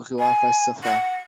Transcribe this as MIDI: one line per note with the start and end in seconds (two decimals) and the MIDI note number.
0.19 0.68 80
0.83 1.15 78